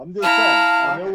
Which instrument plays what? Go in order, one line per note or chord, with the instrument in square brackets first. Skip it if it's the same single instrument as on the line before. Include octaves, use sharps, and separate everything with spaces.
[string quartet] E4 A#5 [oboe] F5 [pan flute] A5